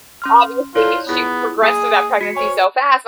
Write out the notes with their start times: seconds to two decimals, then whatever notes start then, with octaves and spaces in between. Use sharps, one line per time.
0.22 C#4 C6 F6
0.75 E4 F4 C#5 D5
1.09 B3 E4 F4 G#4
1.62 A#3 G#4
2.21 F#4 C#7
2.36 C5 C#5 G#5